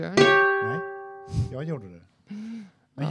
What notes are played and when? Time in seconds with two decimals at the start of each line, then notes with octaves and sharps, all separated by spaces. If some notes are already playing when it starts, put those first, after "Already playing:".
0.17 G4 C#5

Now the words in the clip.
jag inte. Nej, jag gjorde det. Men